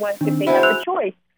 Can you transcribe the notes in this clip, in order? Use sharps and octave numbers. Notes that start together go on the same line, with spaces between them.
D#3 C4 D4
G#3 B3 E4 F#4 G#4 C5
E6 F#6 F7